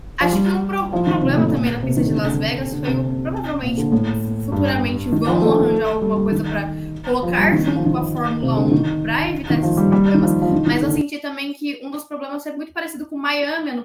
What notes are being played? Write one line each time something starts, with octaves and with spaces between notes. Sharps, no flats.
F3
G3
F3
D#3
C3
A2
A#2
A#2
C3
D#3
D3
C3
D3
D3
C3
A#2
D3
A2
G2
D#3
F3
A3
G3
G3
D#3
F3
G3
D#3
D#3
F3
D#3
C3
D3
D3
D#3
D#3
F3
G3
G3
D#3
F3
F3
D#3
D#3
D3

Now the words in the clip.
Acho que um, pro, um problema também na pista de Las Vegas foi o provavelmente futuramente vão arranjar alguma coisa para colocar junto com a Fórmula 1 para evitar esses problemas, mas eu senti também que um dos problemas foi muito parecido com Miami ano